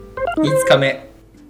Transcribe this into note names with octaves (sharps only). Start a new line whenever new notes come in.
C5
F5
D#4
C5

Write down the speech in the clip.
い。5日目。